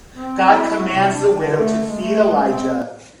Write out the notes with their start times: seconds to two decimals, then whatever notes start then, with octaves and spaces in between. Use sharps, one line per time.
0.15 C4
0.48 E4
0.78 F#4
0.91 C3
1.13 D4
1.41 D3
1.59 A3
1.88 G#3
2.02 A3
2.24 G#3
2.49 C4